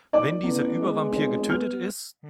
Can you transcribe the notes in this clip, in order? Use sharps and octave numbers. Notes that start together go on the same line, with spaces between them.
D#2 D5 D6
A1 B3
G#3
F1
B3 F6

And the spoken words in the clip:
wenn dieser Übervampir getötet ist, Hm.